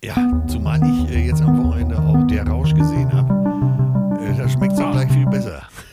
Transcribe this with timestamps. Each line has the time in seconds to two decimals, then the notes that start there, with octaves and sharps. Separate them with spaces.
0.17 B3
0.32 D#2
0.49 D#2
0.66 D#3
0.82 B3
0.99 D#2
1.15 D#2
1.32 D#3
1.48 B3
1.64 D#2
1.81 D#2
1.97 D#3
2.14 B3
2.31 D#2
2.47 D#2
2.64 D#3
2.80 D4
2.96 C3
3.13 C3
3.30 G3
3.46 D4
3.62 C3
3.79 C3
3.95 G3
4.11 D4
4.28 C3
4.45 C3
4.61 G3
4.78 D4
4.94 C3
5.10 C3
5.27 G3